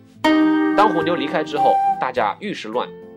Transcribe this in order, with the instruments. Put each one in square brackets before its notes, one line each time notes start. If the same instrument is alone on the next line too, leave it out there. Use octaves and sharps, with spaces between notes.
[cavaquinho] D#4 [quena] G4
[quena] G5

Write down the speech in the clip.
当虎妞离开之后，大家越是乱，